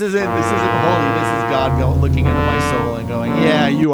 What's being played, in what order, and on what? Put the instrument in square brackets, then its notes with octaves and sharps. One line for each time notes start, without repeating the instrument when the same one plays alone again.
[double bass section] A1 G2 E3 [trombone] A#2
[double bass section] F1 E2 C#3
[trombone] D3
[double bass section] G2 F3 A#3 C#4
[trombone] D3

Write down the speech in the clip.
isn't this isn't holy. This is God go, looking into my soul and going, "Yeah, you